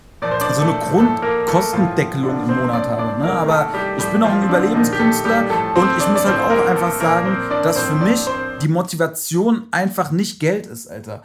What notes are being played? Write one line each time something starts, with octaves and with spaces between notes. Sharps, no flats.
A#2 F3 D5
C5
D4 D5
A3 A4
A2 F3 A3 A4
A#3 A#4
A3 A4
A2 F3 F4
D3 D4
C3 F3 C4 C5
D4 D5
D4 D5
C3 D#3 A#3 A#4
A3 A4
G3 G4
A2 F3 G3 G4
F3 F4
C4
D3 D4
A#2 D#3 F3 D#4
G4
A3 A4
G3 G4
A2 F3 A3 A4
C4 C5
D4 D5
D5
A2 F3 C4 C5
C5
A#3 A#4
A3 A4
A#2 F3 A#3 A#4
C4 C5
D4 D5
A2 F3 C4 C5
D4 D5
C4 C5